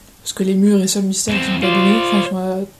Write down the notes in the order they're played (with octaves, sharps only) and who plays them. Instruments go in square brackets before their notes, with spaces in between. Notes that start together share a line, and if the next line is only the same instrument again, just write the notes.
[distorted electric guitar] E2 C4
[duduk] F4 [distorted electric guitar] C5 D5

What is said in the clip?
Parce que les murs et sols mystères, ils sont pas donnés. Enfin, ils sont à